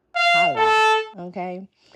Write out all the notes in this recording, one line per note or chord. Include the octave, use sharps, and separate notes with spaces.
F5
A4